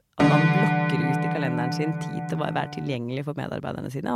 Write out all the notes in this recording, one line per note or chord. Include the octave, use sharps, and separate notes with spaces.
D3 E3 G3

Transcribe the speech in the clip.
at man blokker ut i kalenderen sin tid til å være tilgjengelig for medarbeiderne sine,